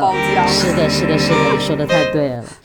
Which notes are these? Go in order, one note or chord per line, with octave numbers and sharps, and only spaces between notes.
D#2 D3 G3 C4 G4 A#4
A#4 D5
C5 D#5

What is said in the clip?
包浆是的，是的，是的，你说的太对了，